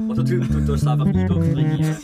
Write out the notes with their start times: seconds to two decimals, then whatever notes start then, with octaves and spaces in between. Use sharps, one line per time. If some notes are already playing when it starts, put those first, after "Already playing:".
Already playing: A3
0.17 C3
0.49 D2
0.82 D3
1.05 G3
1.14 F#2 F#3
1.30 F3
1.36 E3
1.47 C#3
1.57 D#3
1.79 D#3